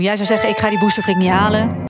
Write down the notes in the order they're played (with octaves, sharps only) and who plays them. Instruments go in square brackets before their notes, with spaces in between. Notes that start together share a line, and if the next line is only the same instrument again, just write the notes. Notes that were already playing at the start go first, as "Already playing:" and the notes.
[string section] A4 E5
A5
G1 F2 B2